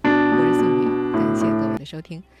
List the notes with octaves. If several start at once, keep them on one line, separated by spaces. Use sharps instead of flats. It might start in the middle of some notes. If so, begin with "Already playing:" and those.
B2 D4
B2
B2
B2
A2
A2